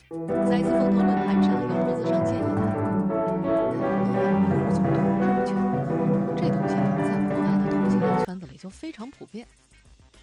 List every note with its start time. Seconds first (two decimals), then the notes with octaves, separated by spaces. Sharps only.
0.11 E3
0.28 G3 B3 E4
0.46 E3
0.63 G3 B3 E4
0.81 G3
0.98 D4 F#4
1.17 G3
1.34 D4 F#4
1.51 B2
1.69 F#3 B3 E4
1.87 B2
2.04 F#3 B3 E4
2.21 A2
2.39 G3 D4 A4
2.57 A2
2.74 G3 D4 A4
2.91 F#3
3.09 C#4 E4 A4
3.26 F#3
3.44 C#4 E4 A4
3.62 B2
3.79 G3 C#4 G4
3.97 B2
4.14 G3 C#4 G4
4.32 F#2
4.50 C#3 E3 G3
4.67 F#2
4.84 C#3 E3 G3
5.02 G3
5.20 B3 F#4
5.37 G3
5.55 B3 F#4
5.73 C#3
5.90 E3 G3 B3
6.07 C#3
6.25 E3 G3 B3
6.42 C#3
6.60 G3 D4 G4 D5
6.78 C#3
6.95 G3 D4 G4 D5
7.13 D3
7.30 G3 D4
7.47 D3
7.65 G3 D4
7.83 B2
8.00 F#3 B3 F#4 A4